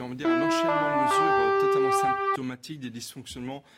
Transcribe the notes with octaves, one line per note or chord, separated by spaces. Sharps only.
E4
D4
G4